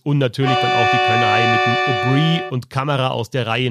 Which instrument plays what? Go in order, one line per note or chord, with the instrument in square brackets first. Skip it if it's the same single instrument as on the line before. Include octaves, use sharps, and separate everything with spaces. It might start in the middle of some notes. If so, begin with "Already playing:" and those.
[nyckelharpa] F#4 D5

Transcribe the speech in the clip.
Und natürlich dann auch die Kölner Haie mit dem Aubry und Kamera aus der Reihe